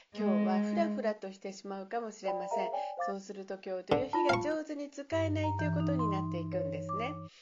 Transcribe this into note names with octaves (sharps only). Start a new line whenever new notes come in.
G#3
D5 G5 B5
G#4 A#4 E5 F5 A#5
C#5 D5 G5 G#5
C5 F5 D6 A6
D3
F4 A5
F5 C#6
G2
A#5
E3
D#4
C6
C#5
D6